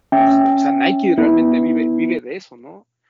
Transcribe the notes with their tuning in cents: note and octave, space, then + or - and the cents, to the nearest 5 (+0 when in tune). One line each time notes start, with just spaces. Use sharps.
C#4 +0 E5 +0 G5 +0
B3 -5 E4 -20